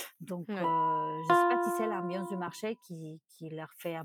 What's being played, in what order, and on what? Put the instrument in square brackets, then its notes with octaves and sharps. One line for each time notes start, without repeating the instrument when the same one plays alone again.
[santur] B5
[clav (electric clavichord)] F4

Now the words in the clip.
Donc, euh, je sais pas si c'est l'ambiance du marché qui, qui leur fait un